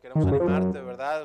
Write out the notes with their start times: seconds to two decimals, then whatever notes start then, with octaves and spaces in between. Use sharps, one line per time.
0.15 D#3
0.24 F#2
0.32 C#3
0.40 F3
0.48 F#2